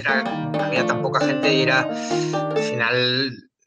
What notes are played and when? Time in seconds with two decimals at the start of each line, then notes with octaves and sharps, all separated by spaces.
0.08 A3 A#3
0.26 G3
0.31 D#3
0.54 A3 D4
0.59 G3
0.76 F3 A3
0.98 D3
1.21 C4 D4
1.43 D#3 D#4
1.66 D4
1.77 D#4
1.89 A#3
2.10 D#3 F4
2.33 D4 G4
2.51 A#4
2.56 A3 A4